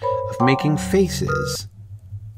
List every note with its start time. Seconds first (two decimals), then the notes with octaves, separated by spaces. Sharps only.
0.02 A#4 C5 C#5 B5
0.40 C#5 F#5 G5 A#5 C6 D6
0.61 F#3
0.75 D#2
1.09 C#3
1.27 A#4 B4 D#6 F6